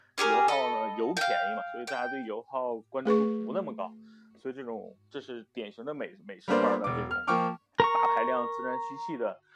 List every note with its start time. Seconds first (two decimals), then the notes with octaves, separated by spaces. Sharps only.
0.18 C#4 G4 G#4 A#4
0.48 A4 D#5 B5
1.17 F5 G5
1.87 G5
3.05 A3 G#4 B4 C#6
6.48 G3 A#3 B3 D4 C5 D5
6.84 E1 D6
7.11 F6
7.27 F3 A#3 G5 C#6 D6 F6
7.80 A#4 A#5 C#6